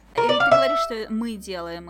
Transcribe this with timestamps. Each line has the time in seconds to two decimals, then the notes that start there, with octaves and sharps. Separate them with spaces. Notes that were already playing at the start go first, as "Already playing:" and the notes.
0.18 A#4
0.29 D5
0.40 F5
0.51 E5